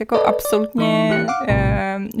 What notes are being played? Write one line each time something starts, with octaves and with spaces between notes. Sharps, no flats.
A4 B4 D5 D#5
D5
E3 D#4 C#6
E3 G4 F#6 C#7
F5 F#5 D6
A#1 A2 C3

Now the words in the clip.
jako absolutně, uh,